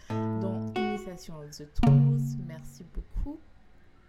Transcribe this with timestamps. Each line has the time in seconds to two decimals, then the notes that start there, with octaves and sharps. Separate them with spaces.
0.10 A2
0.76 F#4
1.83 C#3 A#3